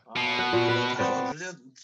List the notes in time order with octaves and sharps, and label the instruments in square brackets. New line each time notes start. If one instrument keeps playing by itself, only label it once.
[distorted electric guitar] B2
[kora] F#5
A#2
B4
B3 C4 D5